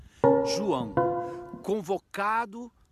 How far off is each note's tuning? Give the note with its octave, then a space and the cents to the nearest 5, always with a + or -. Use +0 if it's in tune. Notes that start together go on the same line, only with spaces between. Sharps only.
C#4 -10 A#4 +30 A5 +0
F4 +0 B4 +30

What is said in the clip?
João, convocado